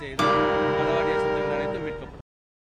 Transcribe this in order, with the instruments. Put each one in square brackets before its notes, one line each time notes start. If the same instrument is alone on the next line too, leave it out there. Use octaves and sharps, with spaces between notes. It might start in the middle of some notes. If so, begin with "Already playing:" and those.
[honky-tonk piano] F1 C#2 D#3 [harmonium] G3 [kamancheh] A#4 [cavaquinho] D6